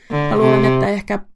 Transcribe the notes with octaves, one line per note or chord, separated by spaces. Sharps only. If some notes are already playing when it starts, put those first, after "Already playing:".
D3
C3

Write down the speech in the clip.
Mä luulen, että ehkä